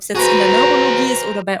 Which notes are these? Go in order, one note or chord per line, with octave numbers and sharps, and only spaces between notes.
F#4 G#4 B4 C5 A#5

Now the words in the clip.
es jetzt in der Neurologie ist oder bei